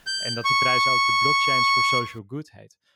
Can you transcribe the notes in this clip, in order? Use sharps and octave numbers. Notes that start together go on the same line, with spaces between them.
G6
C#6